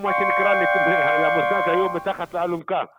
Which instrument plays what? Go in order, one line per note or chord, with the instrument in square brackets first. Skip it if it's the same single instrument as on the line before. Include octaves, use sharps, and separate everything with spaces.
[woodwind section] D5 F5 G5 C6 C#6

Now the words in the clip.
מה שנקרא למושג היום מתחת לאלונקה.